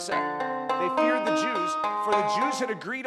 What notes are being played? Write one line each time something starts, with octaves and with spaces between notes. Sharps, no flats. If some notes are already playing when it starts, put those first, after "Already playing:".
Already playing: F3
D3
C4
C4
D#4
D#4
D#4
G#3
G#3
C4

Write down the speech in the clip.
said. They feared the Jews, for the Jews had agreed